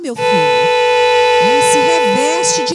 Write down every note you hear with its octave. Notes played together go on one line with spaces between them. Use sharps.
A4 B4